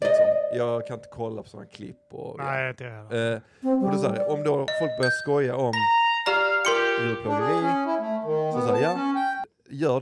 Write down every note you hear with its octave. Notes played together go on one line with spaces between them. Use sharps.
D5 D#5
C4
G3
D5
D#5
G6
A#5 A#6
G4 D5 F5 A#5
F4 G4 A#4 C6 C#7
D4
G#4
C#4
E4
A3
D#3
B3
A5
C#4
G5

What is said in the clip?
liksom. Jag kan inte kolla på sådana klipp och Nej, jag heller. Eh, och det är så här, om då folk börjar skoja om djurplågeri, så säger ja, gör